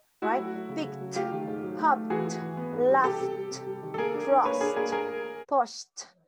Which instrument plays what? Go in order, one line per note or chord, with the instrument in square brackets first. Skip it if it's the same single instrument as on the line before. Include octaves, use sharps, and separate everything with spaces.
[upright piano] A3 E4 F#4
F#3
F#3
C#3
C#3
F#3
A3 F4 G4
D#3
G#2
F#3
A3
A3
E3 F#4 G#4
E3
E3
B3
G#2
G3
C3 G4 A4
C3
G3
C3
G3
D#3
A4
A#3 G#4 A#4
D4
D4
A#3 B4 C#5
D4 G#4 A#4
A#3 G#4 A#4
G#4 A#4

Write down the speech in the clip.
right? Picked, hopped, laughed, crossed, pushed,